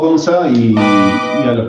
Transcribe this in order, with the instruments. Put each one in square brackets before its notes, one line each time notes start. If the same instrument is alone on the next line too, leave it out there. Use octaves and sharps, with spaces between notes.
[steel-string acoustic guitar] A#2 G5 A5 [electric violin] B4 [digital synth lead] D#5 [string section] D6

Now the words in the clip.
Gonza, y, a los